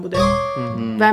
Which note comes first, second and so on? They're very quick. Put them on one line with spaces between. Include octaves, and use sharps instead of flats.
C#5 D6 D#6 C6